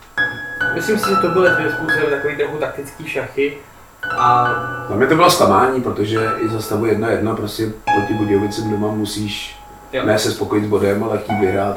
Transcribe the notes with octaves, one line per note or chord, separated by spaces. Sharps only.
G#6
F#6
E6
F#6
G#6
F#6
E6
D6
E6
F#6
E6
G#5
F#5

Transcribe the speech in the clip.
Myslím si, že to byl svým způsobem takový trochu taktický šachy a Za mě to bylo zklamání, protože i za stavu 1-1 prostě proti Budějovicím doma musíš Jo. ne se spokojit s bodem, ale chtít vyhrát,